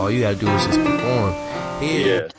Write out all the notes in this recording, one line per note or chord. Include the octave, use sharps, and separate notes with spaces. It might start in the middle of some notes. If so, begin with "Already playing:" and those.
Already playing: D4
C3 F3 G3
B3
D#4
D4
D4
C3 F3
D4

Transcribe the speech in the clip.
All you gotta do is just perform. Here, Yeah.